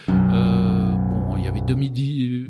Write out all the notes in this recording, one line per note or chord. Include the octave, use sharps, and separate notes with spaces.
B1 F#2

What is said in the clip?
euh, bon, il y avait 2010.